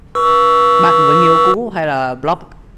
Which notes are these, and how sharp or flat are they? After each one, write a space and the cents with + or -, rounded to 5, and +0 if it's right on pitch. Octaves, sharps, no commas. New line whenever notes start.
B4 -30 C#6 +20 E6 +0